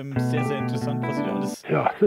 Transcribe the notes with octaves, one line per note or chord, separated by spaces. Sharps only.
B2 A3
G4
A3
B2
A3
B2
B3 E4
D4
G3
B3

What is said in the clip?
Ähm, sehr, sehr interessant, was Sie da alles ja.